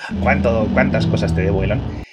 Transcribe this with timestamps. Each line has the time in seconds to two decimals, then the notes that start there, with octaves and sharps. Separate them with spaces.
0.11 E2 G3 A3
0.60 D2 G3 A#3 B3
0.90 G2 A#2 E3
1.22 E2
1.54 B1 A2